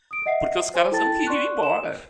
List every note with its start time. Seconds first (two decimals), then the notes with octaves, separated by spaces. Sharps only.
0.11 D#6 D7
0.26 D#5 E5 F#5 C7
0.74 C5 G#5 C6
0.92 E4 A4 G5 A5 A6
1.27 D5 C6 C#6 F#6
1.61 C6 E7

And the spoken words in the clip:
Porque os caras não queriam ir embora.